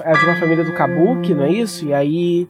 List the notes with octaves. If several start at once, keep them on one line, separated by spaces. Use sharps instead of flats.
F3 D6 G#6 B6